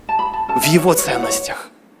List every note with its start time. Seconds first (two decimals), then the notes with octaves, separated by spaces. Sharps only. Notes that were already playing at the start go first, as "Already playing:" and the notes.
0.09 A5
0.19 B5
0.33 A5
0.48 C#4 A4 A5
0.63 E5
0.78 C#5
0.88 B4
0.98 C#5
1.08 E4 B4 F#5
1.23 C#5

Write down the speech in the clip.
в его ценностях.